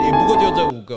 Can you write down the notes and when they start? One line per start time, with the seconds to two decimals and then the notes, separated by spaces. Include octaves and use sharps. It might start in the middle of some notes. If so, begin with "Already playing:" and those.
Already playing: D#2 D#3 A3 C4 A5
0.13 G#5
0.34 A5